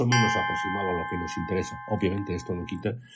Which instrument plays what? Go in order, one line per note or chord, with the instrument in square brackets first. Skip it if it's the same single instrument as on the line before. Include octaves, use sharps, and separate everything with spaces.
[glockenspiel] G#5 C6 G6 A6 C7 G7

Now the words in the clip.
o menos aproximado a lo que nos interesa. Obviamente esto no quita